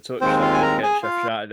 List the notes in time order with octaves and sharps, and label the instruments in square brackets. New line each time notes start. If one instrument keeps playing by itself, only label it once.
[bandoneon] D#2 D#3 G#3 C4 C5
F4 F5
G#5
A#4 A#5
G#4 G#5
F4 F5